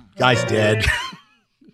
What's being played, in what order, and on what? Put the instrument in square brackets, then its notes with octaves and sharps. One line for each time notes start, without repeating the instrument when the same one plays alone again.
[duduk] G3
[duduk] F3 [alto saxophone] A#4 [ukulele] B4 C#5 D5
[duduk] A#2 [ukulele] G4
[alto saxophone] A4
A3